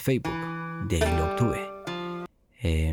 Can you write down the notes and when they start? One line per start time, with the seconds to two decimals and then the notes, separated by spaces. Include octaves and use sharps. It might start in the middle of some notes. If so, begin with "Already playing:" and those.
0.25 E3
1.01 A3
1.06 G3
1.87 F3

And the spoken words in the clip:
Facebook, de ahí lo obtuve. Eh,